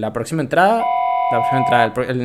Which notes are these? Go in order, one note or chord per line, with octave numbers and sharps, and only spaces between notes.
F5 F#5 B5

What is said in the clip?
la próxima entrada, la próxima entrada, el, el